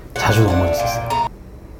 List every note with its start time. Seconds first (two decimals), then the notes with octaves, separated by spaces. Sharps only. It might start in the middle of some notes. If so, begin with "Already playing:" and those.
0.16 A#2 F#5
0.48 A3 D4 F#5
0.79 A#2 G5
1.10 A3 A#5